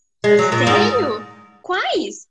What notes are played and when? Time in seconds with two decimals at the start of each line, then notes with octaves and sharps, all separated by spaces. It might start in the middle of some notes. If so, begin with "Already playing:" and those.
0.24 G#3
0.39 F#3
0.52 A#2
0.67 G#2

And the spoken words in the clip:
Sério? Quais?